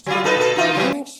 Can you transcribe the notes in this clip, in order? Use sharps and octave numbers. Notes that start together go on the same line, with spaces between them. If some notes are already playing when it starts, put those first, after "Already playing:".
F#3 G3 F4
D#4 A4 B4
B2 A4
D#4 F4
E3 F#3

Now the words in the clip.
un jour,